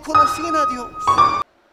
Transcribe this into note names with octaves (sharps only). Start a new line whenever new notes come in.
D#6
C#6
D6